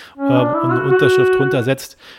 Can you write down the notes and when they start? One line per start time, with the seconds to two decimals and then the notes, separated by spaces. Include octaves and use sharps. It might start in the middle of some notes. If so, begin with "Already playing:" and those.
0.18 C#4
0.36 D4
0.54 E4
0.72 F#4
0.90 F#4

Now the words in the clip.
ähm, und eine Unterschrift drunter setzt,